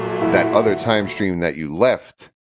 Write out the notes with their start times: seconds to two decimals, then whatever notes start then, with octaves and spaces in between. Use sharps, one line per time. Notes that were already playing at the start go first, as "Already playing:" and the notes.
Already playing: A#2 F#3 A3
0.22 E4 F#4